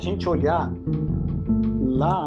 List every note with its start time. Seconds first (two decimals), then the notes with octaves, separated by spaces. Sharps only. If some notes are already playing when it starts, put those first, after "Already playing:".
0.03 F2
0.33 F2 B2
0.87 D2 D#3
1.08 F#1 E2
1.46 G1 A#2 A3
1.95 D2 D3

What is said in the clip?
gente olhar lá